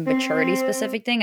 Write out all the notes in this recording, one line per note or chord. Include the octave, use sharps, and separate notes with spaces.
C4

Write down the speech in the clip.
maturity specific thing.